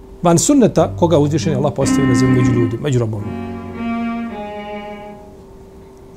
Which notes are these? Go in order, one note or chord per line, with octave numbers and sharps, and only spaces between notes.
G1
G3
C2 F#2 D3 G3 C4
F1 F#2 D3
F#2 A#3
A#3
G#3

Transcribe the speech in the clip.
Van sunneta koga uzvišen Allah postavio na zemlji među ljudima, među robovima.